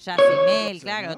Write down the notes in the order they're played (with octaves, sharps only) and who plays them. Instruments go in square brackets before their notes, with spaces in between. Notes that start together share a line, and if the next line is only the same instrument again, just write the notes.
[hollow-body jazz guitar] C#5